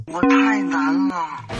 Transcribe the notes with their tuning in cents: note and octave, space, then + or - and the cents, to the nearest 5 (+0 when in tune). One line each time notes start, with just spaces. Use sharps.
C#4 -5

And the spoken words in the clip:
我太难了。